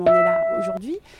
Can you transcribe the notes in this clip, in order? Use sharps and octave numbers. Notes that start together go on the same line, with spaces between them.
E5